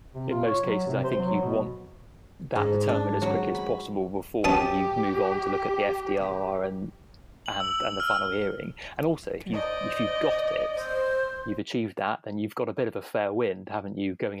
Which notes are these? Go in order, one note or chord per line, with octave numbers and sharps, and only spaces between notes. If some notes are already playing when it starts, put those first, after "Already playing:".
C3
F4
C#5
F#3
C3
C5
F#3
B2
G#2
D4
F#3
B5
F#2 G4 A5 D#6
F#7
E6
F6
C5 D5 D#5
C5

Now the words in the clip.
in most cases, I think you'd want that determined as quickly as possible before you move on to look at the FDR and and and the final hearing. And also, if you if you've got it, you've achieved that, then you've got a bit of a fair wind, haven't you, going